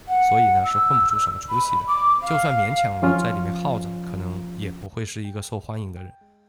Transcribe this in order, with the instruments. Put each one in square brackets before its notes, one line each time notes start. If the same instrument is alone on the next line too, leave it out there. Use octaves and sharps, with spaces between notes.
[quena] F#5
E6
B5
D6
F5
[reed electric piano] F3 C#4 F4